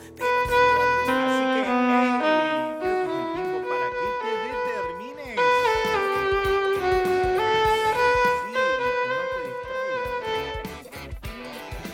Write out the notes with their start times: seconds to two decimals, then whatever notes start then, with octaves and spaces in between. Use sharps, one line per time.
0.22 B4
0.51 B4
0.79 B4
1.08 C4
1.66 B3
2.23 D#4
2.81 F#4
3.09 E4
3.37 F#4
3.66 B4
3.95 B4
4.24 A4
4.52 B4
5.37 B4
5.66 A4
5.95 G4
6.81 F#4
7.10 F#4
7.38 A4
7.96 B4
8.53 C5
8.82 B4
9.10 C5
9.38 B4
9.68 C5
9.96 B4
10.25 A4